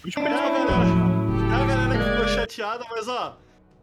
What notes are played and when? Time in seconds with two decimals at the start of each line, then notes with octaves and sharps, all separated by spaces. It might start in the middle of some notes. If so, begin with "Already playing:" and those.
0.17 C#4 D4 E4
0.69 D#2 A2 F3 F#3
1.28 F#1 G4 A4
1.94 G#3 A#3 D5 G#6